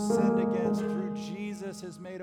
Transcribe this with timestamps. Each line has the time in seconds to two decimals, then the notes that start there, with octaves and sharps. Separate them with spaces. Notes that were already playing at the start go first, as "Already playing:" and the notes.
Already playing: G#3
0.10 A#3
0.17 G#3
0.65 G#3